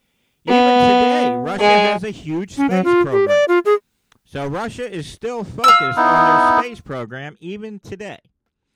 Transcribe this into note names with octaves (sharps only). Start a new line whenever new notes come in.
B3
G#3 G#4
C#4
F#3
F4
G4
D5
F4
G#4
F4 E6
B3 D#4 E4